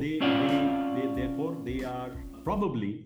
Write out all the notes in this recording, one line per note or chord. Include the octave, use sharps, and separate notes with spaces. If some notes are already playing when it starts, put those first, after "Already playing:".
C4 C#4 F4 D5 F5 F#5